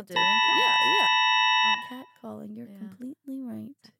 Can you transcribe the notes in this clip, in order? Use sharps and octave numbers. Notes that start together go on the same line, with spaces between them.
A5 B5 A#6